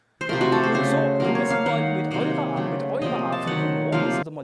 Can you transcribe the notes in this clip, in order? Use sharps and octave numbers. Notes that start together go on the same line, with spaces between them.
C5
C3 F3 A3 A#4
F#4
A4
C5
C#3 A3 C5
C3 F#3 A#3 A#4
C#5
F5
D#3 A#3 F#5
C3 F#3 A#3 F#5
C#3 F#3 A3
C3 F3 A#3 D#5
A5
D#3 F#3 A3 F#5
C3 F3 A#3 F5